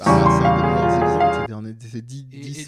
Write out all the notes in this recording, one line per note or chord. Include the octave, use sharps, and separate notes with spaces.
E2 C#3 G3 C#6
C6
F5
G#4
F4
G#4
F5